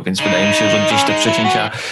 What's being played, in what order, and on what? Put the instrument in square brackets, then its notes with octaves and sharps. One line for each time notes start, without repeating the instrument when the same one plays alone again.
[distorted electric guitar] C#3 [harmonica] D#4
[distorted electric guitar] C#3
D#3
[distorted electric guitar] E3 [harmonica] C#4
[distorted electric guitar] G#3 [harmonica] D#4
[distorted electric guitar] F#3 [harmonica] E4
[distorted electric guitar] E3 [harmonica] F#4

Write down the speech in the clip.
więc wydaje mi się, że gdzieś te przecięcia